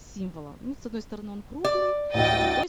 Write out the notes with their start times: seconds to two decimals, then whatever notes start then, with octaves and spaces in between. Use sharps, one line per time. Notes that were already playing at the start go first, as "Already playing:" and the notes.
1.64 D5
2.14 A1 D2 D#5 G5 A6